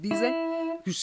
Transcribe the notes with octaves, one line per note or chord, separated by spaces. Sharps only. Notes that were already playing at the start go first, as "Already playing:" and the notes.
E4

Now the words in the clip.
dizem que os